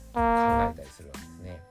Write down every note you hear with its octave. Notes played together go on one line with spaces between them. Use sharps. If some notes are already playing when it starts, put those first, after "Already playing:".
A#3